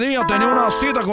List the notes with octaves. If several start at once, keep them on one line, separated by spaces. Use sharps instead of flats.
E4
C4
C4
A3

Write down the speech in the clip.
día tenía una cita con